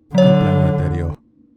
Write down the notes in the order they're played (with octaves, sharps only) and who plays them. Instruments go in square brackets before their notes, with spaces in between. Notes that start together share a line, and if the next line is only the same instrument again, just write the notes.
[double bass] D3 [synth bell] F#3 C#5